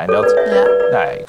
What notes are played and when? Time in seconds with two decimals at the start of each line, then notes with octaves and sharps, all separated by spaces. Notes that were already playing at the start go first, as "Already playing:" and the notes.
0.09 A4 C#5
0.23 B4 D5
0.37 C#5 E5
0.51 B4 D5
0.66 B4 D5
0.80 B4 D5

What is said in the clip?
En dat, Ja. nou ja, ik